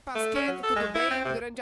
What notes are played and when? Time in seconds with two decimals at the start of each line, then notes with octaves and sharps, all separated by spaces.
0.15 A3
0.35 C#4
0.48 F#3
0.63 A4
0.76 G#3
0.95 E4
1.11 C4
1.25 C3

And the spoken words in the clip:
Pasqueto, tudo bem? Um grande